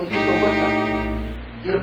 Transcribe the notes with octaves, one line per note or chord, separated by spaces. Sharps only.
A2 D#4 G4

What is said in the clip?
od istog oca. Ili